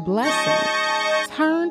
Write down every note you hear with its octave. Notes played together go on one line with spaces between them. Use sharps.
D#5 A5 C#6 G6 A#6 C#7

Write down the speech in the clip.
blessing. Turn